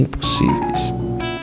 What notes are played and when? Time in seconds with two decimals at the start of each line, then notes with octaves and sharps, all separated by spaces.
0.23 A#1 C#6
0.36 B5
0.48 A#2 A#5
0.62 G#5
0.74 B1 F#5
0.99 A#2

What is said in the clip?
impossíveis.